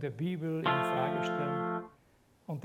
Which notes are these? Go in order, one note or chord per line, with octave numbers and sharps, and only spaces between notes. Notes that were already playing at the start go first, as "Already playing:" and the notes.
F3 A3 F4